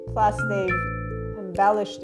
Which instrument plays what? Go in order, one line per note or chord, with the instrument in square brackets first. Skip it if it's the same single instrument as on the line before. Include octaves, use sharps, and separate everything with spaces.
[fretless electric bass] A#1
[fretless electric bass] C3 A3 [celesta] F6
[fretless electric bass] A1 [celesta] E6 A6 D7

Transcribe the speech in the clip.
plus they've embellished